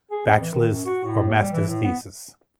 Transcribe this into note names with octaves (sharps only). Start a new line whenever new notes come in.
G#4
F2
E3
D#3
F#2
F#4
A2
D#2
G3
E3
A2
B3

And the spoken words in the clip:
bachelor's or master's thesis.